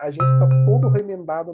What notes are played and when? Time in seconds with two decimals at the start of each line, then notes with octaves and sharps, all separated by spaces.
0.20 C3
0.51 C3
0.83 B2